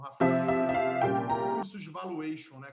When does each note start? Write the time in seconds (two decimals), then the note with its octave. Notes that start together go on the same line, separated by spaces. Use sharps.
0.20 C3 F3 C4 E5
0.48 E5
0.69 E5
0.75 F5
1.01 A#2 G3 A#3 C#4 G5
1.30 A#5